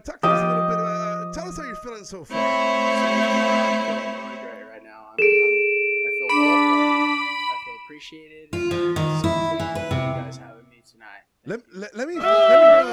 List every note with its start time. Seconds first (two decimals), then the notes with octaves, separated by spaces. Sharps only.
0.23 F3 G4 D#5
2.31 A3 C4 E4 C#5
5.19 G#4 A4 D7 E7
6.29 D4 B5 D6 D7
8.53 F4
8.71 F3
8.96 D#3
9.24 E4
9.60 E3
9.75 B4
9.91 C3
12.18 E5